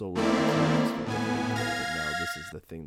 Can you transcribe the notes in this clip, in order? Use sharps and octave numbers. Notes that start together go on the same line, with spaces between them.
D#3 A3 A#3 C4 E4 D5
A2 B3 G#5
F5 F6 G#6 A#6